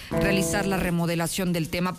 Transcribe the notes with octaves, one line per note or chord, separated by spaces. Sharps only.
D2 E3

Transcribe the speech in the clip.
realizar la remodelación del tema.